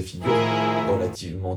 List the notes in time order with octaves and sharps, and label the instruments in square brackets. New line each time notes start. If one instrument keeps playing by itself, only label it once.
[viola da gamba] A2 D#3 F3 [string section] E4 G#4 A#4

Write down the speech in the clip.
figures relativement